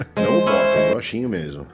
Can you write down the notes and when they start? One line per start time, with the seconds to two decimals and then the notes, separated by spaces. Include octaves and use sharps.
0.17 G#3 C5
0.46 C#4 E4
0.76 G#3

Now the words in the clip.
Não o bottom, o brochinho mesmo.